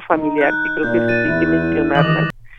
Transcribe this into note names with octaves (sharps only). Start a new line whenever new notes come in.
D#4
F#6 G6
A#2 G6
A6 D#7
E2 E4
D#3 E3 D#5 D6 D#6 F#7